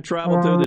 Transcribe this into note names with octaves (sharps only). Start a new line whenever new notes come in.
F3